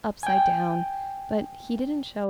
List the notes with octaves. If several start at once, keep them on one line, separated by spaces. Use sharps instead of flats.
G5 G#5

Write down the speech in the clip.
upside down, but he didn't show